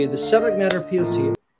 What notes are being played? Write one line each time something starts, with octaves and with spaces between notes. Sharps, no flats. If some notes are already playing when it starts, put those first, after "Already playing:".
Already playing: D3 A3
F5
D#5
A2 F3 A#3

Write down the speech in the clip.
you, the subject matter appeals to you,